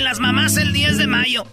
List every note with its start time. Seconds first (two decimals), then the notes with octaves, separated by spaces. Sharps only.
0.23 G#2 F3 G#3 C#4 E4
0.56 F2
0.87 F#2 D3 F3 G#3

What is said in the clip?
las mamás el 10 de mayo.